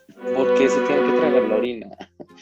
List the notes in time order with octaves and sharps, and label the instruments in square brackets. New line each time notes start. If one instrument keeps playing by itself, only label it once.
[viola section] G3 B3 F#4 B4